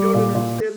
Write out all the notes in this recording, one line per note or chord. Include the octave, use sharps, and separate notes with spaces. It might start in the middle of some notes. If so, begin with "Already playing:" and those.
Already playing: G3 D6
A#2
A#2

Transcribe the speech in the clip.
don't understand